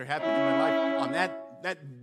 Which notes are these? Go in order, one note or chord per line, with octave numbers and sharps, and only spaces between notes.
C#4 E4